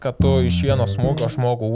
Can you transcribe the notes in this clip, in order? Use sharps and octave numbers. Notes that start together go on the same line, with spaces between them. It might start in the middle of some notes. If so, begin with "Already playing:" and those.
F2
G2
D#3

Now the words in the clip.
kad tu iš vieno smūgio žmogų